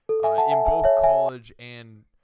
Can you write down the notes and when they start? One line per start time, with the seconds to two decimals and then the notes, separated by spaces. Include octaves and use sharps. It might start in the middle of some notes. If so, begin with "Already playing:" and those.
0.09 A4
0.24 E5 G#5
0.38 F#5 A5
0.51 E5 G#5
0.65 E5 G#5
0.84 C#5 E5
1.04 E5 G#5